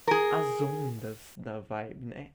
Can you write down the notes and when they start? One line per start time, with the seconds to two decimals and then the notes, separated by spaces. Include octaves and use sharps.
0.07 G#4 A#4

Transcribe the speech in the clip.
as ondas da vibe, né?